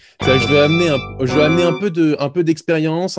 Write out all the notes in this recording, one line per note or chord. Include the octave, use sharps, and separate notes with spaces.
G1 F#5 D6 E6
F#3 C4 D6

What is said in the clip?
C'est-à-dire que je, vais amener un, je vais amener un peu de, un peu d'expérience,